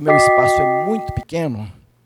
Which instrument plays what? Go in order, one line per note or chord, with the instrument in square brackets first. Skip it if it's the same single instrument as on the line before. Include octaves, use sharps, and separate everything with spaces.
[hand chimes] F#4 D#5 G5 D6 B6 C7